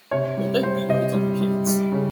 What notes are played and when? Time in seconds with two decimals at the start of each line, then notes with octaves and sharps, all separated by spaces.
0.11 C3 C#5
0.37 G3
0.63 G3 C5
0.89 C3 D#5
1.14 G3
1.41 G3
1.67 G3
1.92 C#3